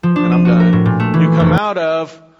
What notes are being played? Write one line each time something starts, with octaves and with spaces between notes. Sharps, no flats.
F3
D4
D#7
F#4
A#4
A2
A#2
A3
E3
F1